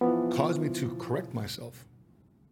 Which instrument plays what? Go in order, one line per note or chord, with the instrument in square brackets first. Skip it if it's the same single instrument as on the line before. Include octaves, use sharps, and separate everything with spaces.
[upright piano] E3 F3 [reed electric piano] B3